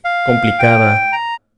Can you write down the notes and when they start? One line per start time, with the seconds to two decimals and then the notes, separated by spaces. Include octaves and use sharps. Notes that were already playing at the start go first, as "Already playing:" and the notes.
0.05 F5
0.59 G5
1.13 A#5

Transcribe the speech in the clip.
complicada